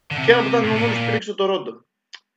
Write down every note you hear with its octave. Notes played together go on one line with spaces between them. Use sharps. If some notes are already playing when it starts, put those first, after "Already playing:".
D3
C3
A2
A#2